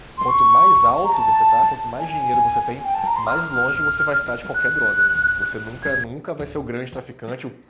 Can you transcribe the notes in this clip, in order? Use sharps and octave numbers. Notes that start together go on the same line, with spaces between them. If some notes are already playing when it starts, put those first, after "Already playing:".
C6
C#6
A#5
A5
G#5
G5
A5
A#5
C6
F6
F#6
G#6